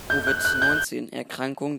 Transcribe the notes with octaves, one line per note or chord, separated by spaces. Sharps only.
G6
F#6
F#6
G6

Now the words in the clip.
Covid-19-Erkrankung.